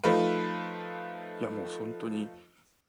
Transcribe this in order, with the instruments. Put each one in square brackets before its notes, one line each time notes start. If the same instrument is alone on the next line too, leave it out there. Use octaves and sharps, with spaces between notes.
[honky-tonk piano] F3 A3 D#4 F4 B4